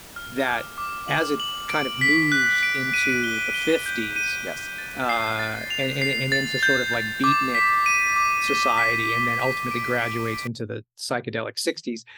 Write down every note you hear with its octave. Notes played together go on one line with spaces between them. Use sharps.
F6
D6
D6
F#7
F#7
D7
B6
F#6
D7
D#7
G7
G7
G6
D#7
D#7
A6
C7
A6
F7
C7
A6
G6
G6
D6
B6
D#7
D6
G7
B6
G7
B6
D7
D7